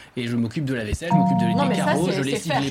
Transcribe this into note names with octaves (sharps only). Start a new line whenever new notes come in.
D#3 F#3 F5 A#5